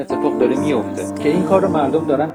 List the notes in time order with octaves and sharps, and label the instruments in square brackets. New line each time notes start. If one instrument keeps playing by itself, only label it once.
[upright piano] A3 [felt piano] D4 F4
[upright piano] A3
[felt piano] D#4 G4
[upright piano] G2
G2
G2
D#3
[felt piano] A#3 D4
[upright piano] G2
[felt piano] A#3 D4
[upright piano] D#3
D#3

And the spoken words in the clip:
اتفاق داره میفته که این کار رو مردم دارن